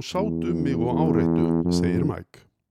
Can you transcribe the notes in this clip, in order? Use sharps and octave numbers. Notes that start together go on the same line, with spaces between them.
E2
E2
F2